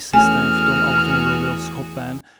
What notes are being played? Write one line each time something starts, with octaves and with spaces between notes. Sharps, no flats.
E2 A3 C#4 F#4 G#4 G#5 F6